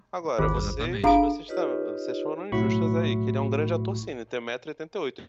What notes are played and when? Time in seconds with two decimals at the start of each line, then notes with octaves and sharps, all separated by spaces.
0.38 G#1 D#2 F4 G#4 C5
1.04 G1 D4 F4 G#4 A4 F5 A#5 D7
1.48 D#4 F4 G4 B4 C#5 D#5
2.52 B1 A2 E4 F#4 B5 C#6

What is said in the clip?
Agora, vocês, vocês, tá, vocês foram injustos aí, que ele é um grande ator sim, ele tem 1,88m.